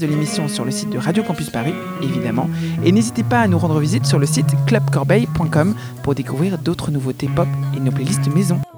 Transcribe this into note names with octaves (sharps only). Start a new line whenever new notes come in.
F#3
G#3
A#3
G#3
A#3
A#3
F#3
F#3
E3
F#3
E3
A#2
B2
A#2
A#2
G#2
A#2
B2
A#2
C#3
D#3
C#3
D#3
B2
A#2
B2
C#3
C#3